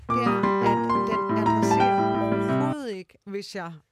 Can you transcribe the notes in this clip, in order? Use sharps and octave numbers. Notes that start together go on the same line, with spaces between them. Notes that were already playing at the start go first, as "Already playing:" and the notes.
A#2 D6
G3 D#6
G3 C6
A#2 A#5
A#2
C6
G3
G3 C6
A2
A2 A#5
G3
A5
G3 G5
A2
A2
G3
C3